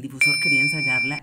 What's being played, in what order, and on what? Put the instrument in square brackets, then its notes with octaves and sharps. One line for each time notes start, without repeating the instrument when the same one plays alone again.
[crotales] D7